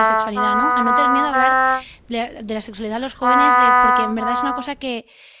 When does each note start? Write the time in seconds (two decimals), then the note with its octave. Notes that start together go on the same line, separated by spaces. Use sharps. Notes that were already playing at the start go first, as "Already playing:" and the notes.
Already playing: A3
0.36 B3
0.84 B3
1.32 C4
3.24 B3
4.20 B3